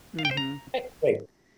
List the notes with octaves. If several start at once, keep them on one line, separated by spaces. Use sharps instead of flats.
F5
G5
C5
A#5